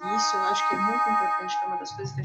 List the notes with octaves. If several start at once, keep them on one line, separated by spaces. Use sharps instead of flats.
D#4 G#5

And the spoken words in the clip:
E isso eu acho que é muito importante, que é uma das coisas que a